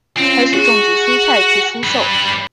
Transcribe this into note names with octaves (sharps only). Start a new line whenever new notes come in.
C4 C#4 F4
F#4 G#4
G3 B4